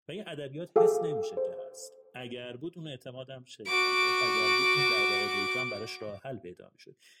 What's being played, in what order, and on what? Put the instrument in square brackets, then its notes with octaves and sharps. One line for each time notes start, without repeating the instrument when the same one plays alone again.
[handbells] G#4 A4 F5 G5 D6
C5
[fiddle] F#4 D6